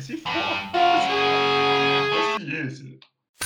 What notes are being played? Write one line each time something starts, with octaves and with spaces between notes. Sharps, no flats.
E2 G2
C#3 F4 F#4
G#4
A3